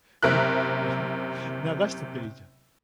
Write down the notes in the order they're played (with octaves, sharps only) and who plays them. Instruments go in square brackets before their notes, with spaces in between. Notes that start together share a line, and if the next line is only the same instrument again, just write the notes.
[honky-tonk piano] F#1 C3 A#4 E5 F#6